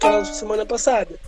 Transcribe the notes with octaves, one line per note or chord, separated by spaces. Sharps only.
D4 D#5 F#5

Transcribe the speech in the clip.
que ela lançou semana passada.